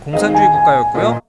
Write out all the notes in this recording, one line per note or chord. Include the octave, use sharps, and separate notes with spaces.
D#3 C4 D#4 G#4 D#5 F5
G#5
G#5
A#2 A#3 F4 A#4 D#5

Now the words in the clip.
공산주의 국가였고요.